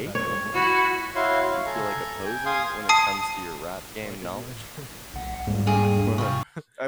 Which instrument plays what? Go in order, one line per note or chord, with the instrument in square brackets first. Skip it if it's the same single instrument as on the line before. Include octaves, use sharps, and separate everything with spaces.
[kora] C#5
[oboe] E4 [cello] F#4
[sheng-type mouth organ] E4 F#4 C#5 F5 C6
C#5 F5
A4 G#5 A#5
G5 G#5
F5 G#5 C6 D#6
[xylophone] A5 D#6 C7
[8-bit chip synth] B1 F#5
[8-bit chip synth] E2 G3 A#3 [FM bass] G#2
[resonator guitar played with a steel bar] G2 G#4
[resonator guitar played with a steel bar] G2 F3 [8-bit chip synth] C3 C#6